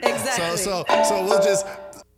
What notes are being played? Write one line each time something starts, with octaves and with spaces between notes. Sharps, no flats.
C#5
A3 D4 E4
G3